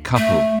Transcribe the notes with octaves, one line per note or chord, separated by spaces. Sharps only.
A3